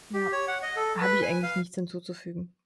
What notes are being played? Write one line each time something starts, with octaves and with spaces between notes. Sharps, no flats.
G4
C#5
F#5
D#5
A4
B4
G#5
F5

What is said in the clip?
Ja, habe ich eigentlich nichts hinzuzufügen.